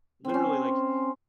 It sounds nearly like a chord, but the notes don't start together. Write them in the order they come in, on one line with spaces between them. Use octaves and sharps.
C4 C5 C#4